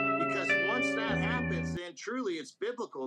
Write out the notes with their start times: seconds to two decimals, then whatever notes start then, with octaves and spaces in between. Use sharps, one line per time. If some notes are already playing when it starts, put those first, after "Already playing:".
Already playing: C#3 G3 E5
0.20 C#3
0.49 G3 D5
0.78 C#4
1.08 E2
1.37 E2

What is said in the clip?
because once that happens, then truly it's biblical.